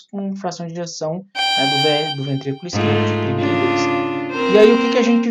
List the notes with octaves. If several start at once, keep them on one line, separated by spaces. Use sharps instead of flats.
G5
G#2 A3 F4
C#3 D4 F4
C4 A#4 C5